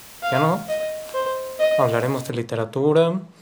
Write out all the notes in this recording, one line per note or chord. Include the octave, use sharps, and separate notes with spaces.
F5
D#5
C5
D#5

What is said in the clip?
Ya no hablaremos de literatura